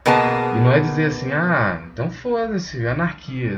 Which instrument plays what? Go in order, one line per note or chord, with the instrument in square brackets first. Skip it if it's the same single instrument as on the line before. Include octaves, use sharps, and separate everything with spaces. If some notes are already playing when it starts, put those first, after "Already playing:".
[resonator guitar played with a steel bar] B2 A#3 B3 G#4 A5